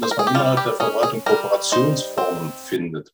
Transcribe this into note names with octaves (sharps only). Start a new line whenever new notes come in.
C5
A#4
G#4
G4
G3 F4
G4
C#4 G#4
G#4
G3 A#4
D#4 C5
C4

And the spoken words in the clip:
dass man innerhalb der Verwaltung Kooperationsformen findet.